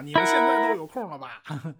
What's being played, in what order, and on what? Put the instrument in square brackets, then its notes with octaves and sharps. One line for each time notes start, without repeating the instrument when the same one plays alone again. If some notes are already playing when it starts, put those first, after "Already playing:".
[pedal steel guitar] E4 A#4 F#5